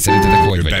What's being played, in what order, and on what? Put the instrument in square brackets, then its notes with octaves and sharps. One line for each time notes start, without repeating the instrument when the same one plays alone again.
[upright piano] G3 [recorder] A5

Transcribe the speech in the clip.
Szerintetek hogy vagyok?